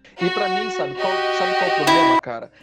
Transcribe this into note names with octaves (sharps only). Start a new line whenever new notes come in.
F#4
F#4 G4 D#5
E4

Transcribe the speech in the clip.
E para mim, sabe qual, sabe qual o problema, cara?